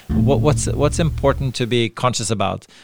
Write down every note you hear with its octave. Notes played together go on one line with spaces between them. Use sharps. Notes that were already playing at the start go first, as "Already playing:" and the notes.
D1 A#1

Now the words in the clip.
What, what's what's important to be conscious about